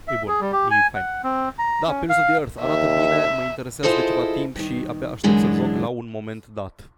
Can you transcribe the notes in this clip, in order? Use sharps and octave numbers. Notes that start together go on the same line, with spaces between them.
E5
G#4
G3
G4
G#5
F#5
C4
A#5
C#4
F5
D#2 E5
E4 F4 G#4 A4 C5 D#5
G2 D#3
F#2 D3 E3 G#3 D4